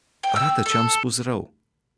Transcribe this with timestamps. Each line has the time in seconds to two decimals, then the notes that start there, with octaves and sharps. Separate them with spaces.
0.23 G5
0.36 E6
0.66 A4